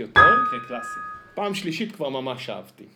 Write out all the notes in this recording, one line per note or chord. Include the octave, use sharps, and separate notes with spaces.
D#6 G#6